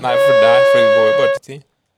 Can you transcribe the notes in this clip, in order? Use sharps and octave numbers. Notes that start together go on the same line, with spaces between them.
C#5